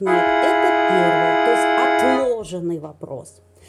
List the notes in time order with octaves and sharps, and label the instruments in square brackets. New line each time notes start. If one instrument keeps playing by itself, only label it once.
[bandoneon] E4 F4 G#4 F#5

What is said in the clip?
нет. Это первое, то есть отложенный вопрос.